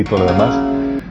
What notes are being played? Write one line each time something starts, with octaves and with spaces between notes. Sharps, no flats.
F#3
A#3
C#3
E4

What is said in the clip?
y todo lo demás.